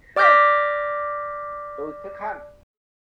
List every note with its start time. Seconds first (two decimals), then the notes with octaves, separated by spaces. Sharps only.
0.16 D5 D6 F6 G6 A#6 B6